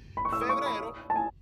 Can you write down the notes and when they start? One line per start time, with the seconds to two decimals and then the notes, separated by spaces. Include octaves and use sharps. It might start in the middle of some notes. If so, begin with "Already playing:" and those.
0.17 B5
0.25 C#6
0.33 E6
0.42 D#6
0.49 C#6
0.66 B5
1.10 A5
1.16 G#5